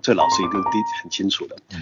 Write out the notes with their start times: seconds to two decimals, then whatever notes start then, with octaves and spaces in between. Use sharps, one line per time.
0.20 A#5
0.32 C6
0.43 D6
0.55 D6
0.66 A#5